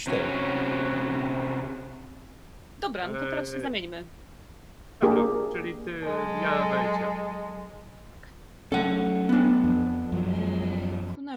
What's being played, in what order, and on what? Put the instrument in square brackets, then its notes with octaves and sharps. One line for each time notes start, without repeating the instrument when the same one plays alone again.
[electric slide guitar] C3 C#4 F#4 C#5
[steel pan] A#3 D4 G4 G#4 A#4
[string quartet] F#3 G#3 A4
[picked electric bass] F#3 A3 C#4 [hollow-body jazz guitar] A4 F#5
[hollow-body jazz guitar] B3 D4
[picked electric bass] F2
F#2 F3 F#3